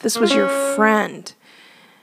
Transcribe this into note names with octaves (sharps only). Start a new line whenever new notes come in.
A#3
F4
C#4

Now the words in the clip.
This was your friend.